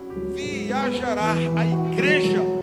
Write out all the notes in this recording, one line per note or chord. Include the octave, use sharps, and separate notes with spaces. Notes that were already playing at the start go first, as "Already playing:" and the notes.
Already playing: C#4 F#4
F#3
G#2
B3
B3
E3
E3
F#4
F#3
F#3